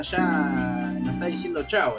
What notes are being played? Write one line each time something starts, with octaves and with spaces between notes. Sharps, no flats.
F#3 B3 C#4 D#4 F4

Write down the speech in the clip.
ya no está diciendo chao